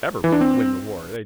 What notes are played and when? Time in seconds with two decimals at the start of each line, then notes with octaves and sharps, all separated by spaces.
0.24 E3
0.32 D4
0.41 C4